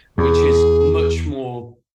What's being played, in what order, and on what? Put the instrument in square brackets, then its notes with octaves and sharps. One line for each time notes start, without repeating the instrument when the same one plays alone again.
[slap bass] E2 [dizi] G#4